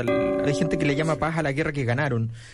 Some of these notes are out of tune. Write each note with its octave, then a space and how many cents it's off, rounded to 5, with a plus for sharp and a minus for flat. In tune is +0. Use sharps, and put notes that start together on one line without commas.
C#4 +0 F#4 +25 D5 -15